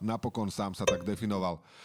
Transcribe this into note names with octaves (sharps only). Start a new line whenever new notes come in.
C5